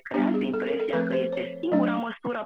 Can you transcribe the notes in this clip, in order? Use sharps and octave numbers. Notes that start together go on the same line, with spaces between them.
G3 B3 D4 G4
G#4
A4
A#4
A4
F3 A3 C4 B4
C5
C#5
F#3 A3 D4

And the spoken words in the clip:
creează impresia că este singura măsură